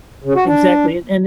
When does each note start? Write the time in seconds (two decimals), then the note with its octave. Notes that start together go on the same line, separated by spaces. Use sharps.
0.24 C#3
0.35 F#4
0.46 D4